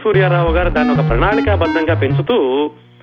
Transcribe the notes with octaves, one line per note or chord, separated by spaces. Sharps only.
D3
C2
D1
B3
D#3
F#1
C#4
F2
D#4
G#2
C#3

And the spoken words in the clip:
సూర్యారావు గారు దాన్ని ఒక ప్రణాళికాబద్ధంగా పెంచుతూ